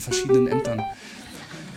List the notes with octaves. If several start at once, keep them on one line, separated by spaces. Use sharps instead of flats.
F#4
G4
A4
D5
G5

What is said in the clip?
verschiedenen Ämtern.